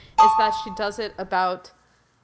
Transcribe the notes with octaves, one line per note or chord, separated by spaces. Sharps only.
A5 C#6 D#6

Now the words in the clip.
It's that she does it about